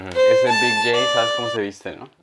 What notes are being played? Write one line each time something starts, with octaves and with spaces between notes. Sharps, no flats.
C5
A5
D5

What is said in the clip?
ese Big J, ¿sabes cómo se viste, no?